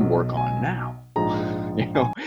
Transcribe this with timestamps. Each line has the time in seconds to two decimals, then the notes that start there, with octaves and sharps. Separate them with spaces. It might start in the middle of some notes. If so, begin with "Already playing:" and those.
Already playing: B1 B2 F#3
0.37 G#5
1.16 A#1 G#2 F3 G#3 A#5
1.95 G#5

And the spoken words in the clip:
work on now? you know,